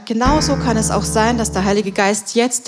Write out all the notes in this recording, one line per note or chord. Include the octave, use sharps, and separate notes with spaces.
D2 E3 B3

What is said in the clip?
genauso kann es auch sein, dass der Heilige Geist jetzt